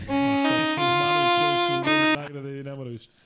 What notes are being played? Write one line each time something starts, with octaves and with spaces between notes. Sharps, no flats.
C#4
D#4
F4
D#4